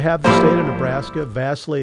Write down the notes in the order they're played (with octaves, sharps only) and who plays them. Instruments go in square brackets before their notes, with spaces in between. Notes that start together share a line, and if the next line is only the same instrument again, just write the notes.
[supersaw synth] A2 F3 A#3 [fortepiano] G3 E4 C5